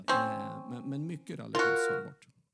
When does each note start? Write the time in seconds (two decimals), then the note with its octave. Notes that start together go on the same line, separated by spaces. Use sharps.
0.08 C4 C#4
1.55 F4 F#4 A#4